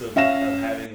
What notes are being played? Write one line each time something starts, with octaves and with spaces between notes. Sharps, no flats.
C#4 E5 F5 A#6 E7